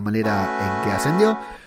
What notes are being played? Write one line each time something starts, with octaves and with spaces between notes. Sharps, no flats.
A3 C#4 F#4 B4